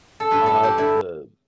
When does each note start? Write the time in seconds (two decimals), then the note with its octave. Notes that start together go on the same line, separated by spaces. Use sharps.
0.20 A4
0.31 G2 B4
0.46 D3 A4
0.63 D3 G4
0.78 D3 E4